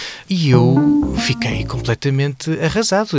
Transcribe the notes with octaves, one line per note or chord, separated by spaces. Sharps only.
E3
D4
C2
A#3
A1
A#1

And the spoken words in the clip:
E eu fiquei completamente arrasado.